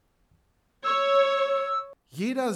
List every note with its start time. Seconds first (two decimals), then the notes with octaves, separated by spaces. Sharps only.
0.84 C#5 E6